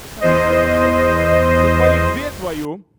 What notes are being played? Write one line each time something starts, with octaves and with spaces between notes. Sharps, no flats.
E2 C5 D#5